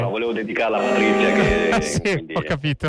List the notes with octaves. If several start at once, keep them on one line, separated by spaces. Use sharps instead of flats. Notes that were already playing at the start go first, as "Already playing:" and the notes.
G#3 A#3 B3 G4 D#5